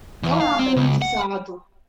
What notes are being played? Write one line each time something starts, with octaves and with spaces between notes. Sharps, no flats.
E2
F5
C4
C#2
F#5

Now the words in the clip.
é claro. um aprendizado.